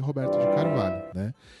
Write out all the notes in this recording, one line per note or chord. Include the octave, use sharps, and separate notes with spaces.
G2 E3 G3 C4 F4 D5
E5